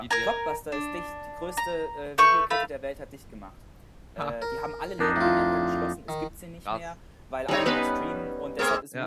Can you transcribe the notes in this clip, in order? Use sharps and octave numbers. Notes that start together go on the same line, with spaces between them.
A#4 G#5 A#5
D4
A#5
A3 B4 C#6 G6
A3 F5 B5
A#4
F2 D4 D#4
A2 F4
D#3
G#2 G3 C4 D#4 C#5
G3 B3 C#4 B4
A3 C4 G#4